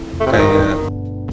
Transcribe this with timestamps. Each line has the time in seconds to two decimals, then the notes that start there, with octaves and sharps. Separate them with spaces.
0.20 A3
0.26 C3
0.32 A#2
0.38 D#3